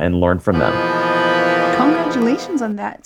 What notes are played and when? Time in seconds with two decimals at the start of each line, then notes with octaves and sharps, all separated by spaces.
0.52 B2 E3 F3 G#3 A#3 B3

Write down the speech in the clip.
and learn from them. Congratulations on that.